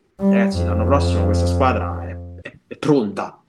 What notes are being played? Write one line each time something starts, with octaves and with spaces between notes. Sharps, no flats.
G3
F2